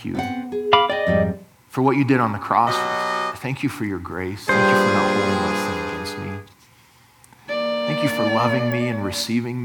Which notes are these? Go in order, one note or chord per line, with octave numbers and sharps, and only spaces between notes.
B3 C4 F#5
G#4
F5 B5 D6
D5 D#5 G5 G#5
F2 G#2 G3
B2 F#3 G4 D#5
G2 A#2 F3 G3 G#4 C5
A#3 D5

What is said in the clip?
you for what you did on the cross. Thank you for your grace. Thank you for not holding my sin against me. Thank you for loving me and receiving